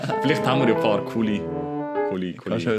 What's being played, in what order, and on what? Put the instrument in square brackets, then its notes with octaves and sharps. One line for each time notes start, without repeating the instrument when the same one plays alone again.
[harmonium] G#3 [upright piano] A4
[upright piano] A4
[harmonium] E3 [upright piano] G#4
[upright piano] A4
[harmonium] C3 [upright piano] B4
[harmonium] E2
D3
D4
[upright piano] G#4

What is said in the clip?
Vielleicht haben wir ja ein paar coole, coole, Kannst coole.